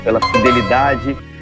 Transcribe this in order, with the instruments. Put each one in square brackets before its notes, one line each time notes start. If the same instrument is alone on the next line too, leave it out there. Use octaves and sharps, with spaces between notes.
[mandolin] C6
C5
E5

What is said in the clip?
pela fidelidade